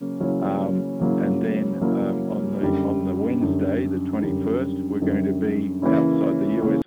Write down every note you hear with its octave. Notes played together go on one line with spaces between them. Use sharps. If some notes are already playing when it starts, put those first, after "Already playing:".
Already playing: C#3 F#3 A#3 C#4
C#3 F#3 A#3 C#4 E4
C#3 F#3 A#3 C#4 E4
C#3 F#3 A#3 C#4 E4
F#2 D3 G3
F#2 D3 G3
F#2 D3 G3
F#2 D3 G3
C#3 E3 A#3 C#4 E4
C#3 E3 A#3 C#4 E4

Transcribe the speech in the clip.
Um, and then um, on the on the Wednesday, the 21st, we're going to be outside the U.S.